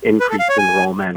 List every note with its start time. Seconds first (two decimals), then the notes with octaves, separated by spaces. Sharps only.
0.20 B4
0.30 A4
0.39 F5
0.49 C#5
0.58 G#5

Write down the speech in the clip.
increased enrollment